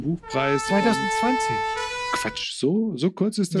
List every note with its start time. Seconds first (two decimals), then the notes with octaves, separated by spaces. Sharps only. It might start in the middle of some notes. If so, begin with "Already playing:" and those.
0.24 A4
1.76 B4